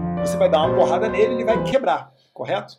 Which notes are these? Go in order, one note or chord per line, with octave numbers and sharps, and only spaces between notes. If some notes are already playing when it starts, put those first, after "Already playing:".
Already playing: F2 D3 F3
D5
B2 G3 C5
C5
B4
E3 G3 C5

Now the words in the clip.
você vai dar uma porrada nele, ele vai quebrar, correto?